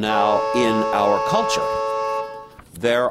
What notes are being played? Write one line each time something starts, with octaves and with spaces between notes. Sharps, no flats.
A4 C#5